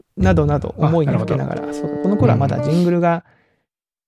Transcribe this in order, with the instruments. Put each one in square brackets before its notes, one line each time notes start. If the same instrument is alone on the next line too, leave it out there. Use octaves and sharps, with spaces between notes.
[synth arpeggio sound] C#2 F#2
[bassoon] D#3 [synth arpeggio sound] F3
[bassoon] D3
[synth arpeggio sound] A2
[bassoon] D4